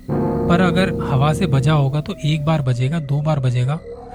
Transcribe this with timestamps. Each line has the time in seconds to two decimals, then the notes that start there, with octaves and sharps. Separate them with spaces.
0.08 D2 G#2 B2 D#3 F3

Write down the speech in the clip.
पर अगर हवा से बजा होगा तो एक बार बजेगा, दो बार बजेगा,